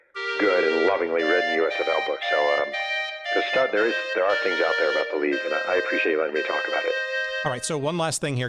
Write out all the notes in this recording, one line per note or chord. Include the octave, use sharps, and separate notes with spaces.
G4 A#4
D5 F5
D#5 G5
D5 F5
D#5 G5
D5 F5
C5 D#5
A#4 D5
C5 D#5
C5 D#5